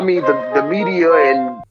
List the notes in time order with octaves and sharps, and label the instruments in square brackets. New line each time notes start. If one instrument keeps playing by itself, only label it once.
[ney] C#5
[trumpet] C5 [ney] D#5
[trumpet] G#4
A#4
[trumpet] C5 [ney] F5